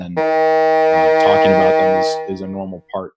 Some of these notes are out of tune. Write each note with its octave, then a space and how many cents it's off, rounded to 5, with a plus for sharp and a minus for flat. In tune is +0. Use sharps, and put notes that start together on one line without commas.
D#3 +35